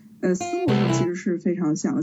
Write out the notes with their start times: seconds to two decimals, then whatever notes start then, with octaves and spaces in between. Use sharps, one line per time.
0.41 F4
0.68 C2 G3 B3 A4
0.88 E3 E4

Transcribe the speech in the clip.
呃，思路上其实是非常像的。